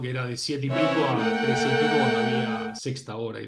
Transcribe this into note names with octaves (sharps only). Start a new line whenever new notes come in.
E3 C4 C#4 E4 C#5
A3 A#3 A#4 F#5 G5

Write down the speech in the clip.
Que era de 7 y pico a 13 y pico cuando había sexta hora y